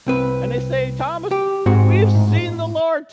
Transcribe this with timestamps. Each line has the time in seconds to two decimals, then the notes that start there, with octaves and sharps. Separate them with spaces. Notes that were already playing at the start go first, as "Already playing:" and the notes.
0.07 C2 C4 B4
1.31 G4
1.66 G#2 C4 F#4
2.15 A2